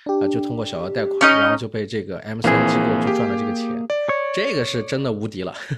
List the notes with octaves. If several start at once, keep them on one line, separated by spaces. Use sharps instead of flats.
D4 G4
C#4 D#4 D#5
A#1 E3 A#3 C4 G#4
G4
D5
C#5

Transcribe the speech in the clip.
啊，就通过小额贷款，然后就被这个 MCN 机构就赚了这个钱，这个是真的无敌了，